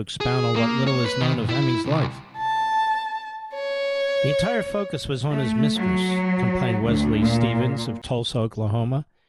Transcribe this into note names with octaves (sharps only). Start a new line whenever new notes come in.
G#4
A#3
C#5
B4
D#3
A#2
E4
C2
A5
C#5
A3
F#3
D2
A#2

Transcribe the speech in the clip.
expound on what little is known of Hemings' life. The entire focus was on his mistress, complained Wesley Stevens of Tulsa, Oklahoma.